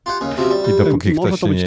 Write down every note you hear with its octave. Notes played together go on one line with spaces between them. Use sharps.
F4 G4 F#5
D#2 C#3
C3 F3 F#3
G3
G3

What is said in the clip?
I dopóki Może ktoś to być nie...